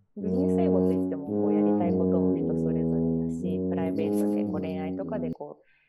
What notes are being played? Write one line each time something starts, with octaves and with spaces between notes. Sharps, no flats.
F#2
G#2
F#2
E2
F#2
G#2
F#2
E2